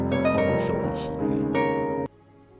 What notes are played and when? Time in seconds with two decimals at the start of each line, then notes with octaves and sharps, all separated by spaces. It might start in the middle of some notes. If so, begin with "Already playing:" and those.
Already playing: F1 F2 C3 G3
0.12 F1 C#5
0.25 D#5
0.38 A#4 C#5
0.48 F2 C3 G3
0.84 D#2
1.19 C#3 G#3 D#4
1.54 D#2 A#4 C#5
1.90 C#3